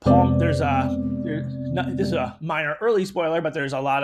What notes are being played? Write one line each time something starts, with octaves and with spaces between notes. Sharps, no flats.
F2 C3 G#3 B3 C4 D5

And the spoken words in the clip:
Palm there's a there, not, this is a minor early spoiler, but there's a lot